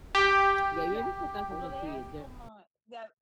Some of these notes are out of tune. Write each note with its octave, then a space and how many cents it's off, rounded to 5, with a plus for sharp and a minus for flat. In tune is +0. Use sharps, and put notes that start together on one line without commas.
G4 +5